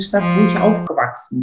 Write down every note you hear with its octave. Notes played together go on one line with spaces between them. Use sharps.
F3